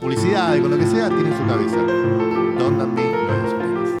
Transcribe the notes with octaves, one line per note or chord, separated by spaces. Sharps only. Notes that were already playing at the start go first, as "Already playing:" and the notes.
Already playing: F3 A4
A2
F3
A2
F3 G4
F4
A2
G4
F3 A#4
C5
A2
A4
A4
F3 G4
F4
A2
F3 A4
A#4
A2 C5
A#4
F3 F4
G4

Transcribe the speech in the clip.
publicidad, con lo que sea, tiene en su cabeza. Don't Damn Me no es de esos temas.